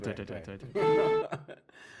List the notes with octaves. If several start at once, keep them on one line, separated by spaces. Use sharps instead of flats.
A4